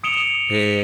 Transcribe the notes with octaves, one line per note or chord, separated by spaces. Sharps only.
D#6 C#7 D7 E7 F7 G7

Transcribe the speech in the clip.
אה,